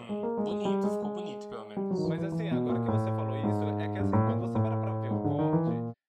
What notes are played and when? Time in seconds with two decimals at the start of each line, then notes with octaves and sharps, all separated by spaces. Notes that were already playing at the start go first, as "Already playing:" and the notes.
0.09 G#3
0.23 A#3
0.37 G#3
0.51 G#3
0.65 G3
0.84 G#3
1.02 G#3
1.77 G3
1.91 F#3
1.97 D#3
2.04 E3
2.18 E3
2.32 E3
2.51 B2
2.69 A#2
2.88 A2
3.44 G#2
4.00 G2
4.13 A2
4.27 A#2
4.41 A#2
4.55 A2
5.11 G#2
5.25 D3
5.39 D#3
5.53 E3
5.67 A#2